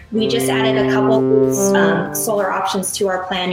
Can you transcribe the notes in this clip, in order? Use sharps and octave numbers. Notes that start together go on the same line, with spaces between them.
C3
G3
D3